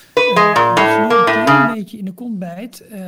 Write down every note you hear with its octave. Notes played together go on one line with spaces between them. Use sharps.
B4
G#3
A#2
A2
A#3
A2
C#3